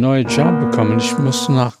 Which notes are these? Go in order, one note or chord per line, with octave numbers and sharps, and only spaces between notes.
A#2 A#3 B3